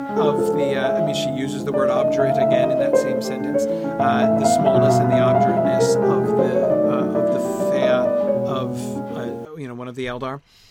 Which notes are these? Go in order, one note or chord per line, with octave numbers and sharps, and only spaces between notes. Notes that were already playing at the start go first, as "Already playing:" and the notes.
Already playing: C#4
G#3
A4
F3
F3 A4
C#4
C#5
G#3
G#3 E5
F3
E5
D3
D3
G#3
F3
A3 D5
E3
D#5
D4
C#3 E5
A3 F5
E5
E3 D#5
G4 D#5
D4 C#5
A3 C5
A3
G4
D4
A3 C#5
E3
C#4
A2 F5
A3
E5
E3
E5
B3 F5
G3
E5
B2
B2 F5
B3
E5
G3
G#3 F5
F3
E5
C#4
C3 A#4
G#3
G4
F3
A3 G#4
F#3 C5
C4 C#5
D#5
D#3 D5
A3
F#3
E4 D5
B3
G4
G3 D5
E4
D#5
B3
B3 D5
G#3
C#5
B2
B2
B3
G#3
C#4
A#3
F4